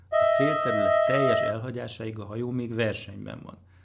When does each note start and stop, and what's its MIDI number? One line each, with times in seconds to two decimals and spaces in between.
0.13 1.49 75
0.13 1.49 76